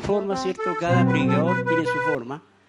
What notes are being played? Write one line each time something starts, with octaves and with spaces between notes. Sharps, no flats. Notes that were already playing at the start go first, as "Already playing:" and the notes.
A3
C4
A4
B2 F#3 C4 C5
B4
A4
B4
B4
B4